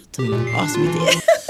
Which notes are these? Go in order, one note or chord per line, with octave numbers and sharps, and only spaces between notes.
G4
A#2
C7
D4
F4
E3
C6